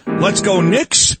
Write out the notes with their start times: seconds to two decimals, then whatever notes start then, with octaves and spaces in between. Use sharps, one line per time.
0.07 G#2 E3 G3 A#3
0.55 E3 G3 A#3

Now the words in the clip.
Let's go Knicks.